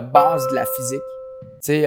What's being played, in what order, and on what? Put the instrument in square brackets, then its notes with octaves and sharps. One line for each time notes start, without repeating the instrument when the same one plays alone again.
[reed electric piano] C5 E6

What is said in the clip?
base de la physique. Tu sais,